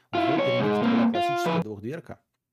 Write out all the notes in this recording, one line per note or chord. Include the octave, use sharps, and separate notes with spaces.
E4 F4
B3 C#5
G#2 G#3
A#3 C4
F4
F3 B4